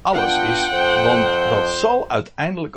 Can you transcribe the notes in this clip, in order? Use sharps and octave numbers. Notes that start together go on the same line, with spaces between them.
B3 D4 F4 F#5 G5
F2 C5